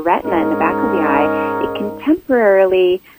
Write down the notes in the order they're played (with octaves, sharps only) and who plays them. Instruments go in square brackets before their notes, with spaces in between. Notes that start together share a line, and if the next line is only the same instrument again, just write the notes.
[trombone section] G#2 G#3 C#4 D#4 A#4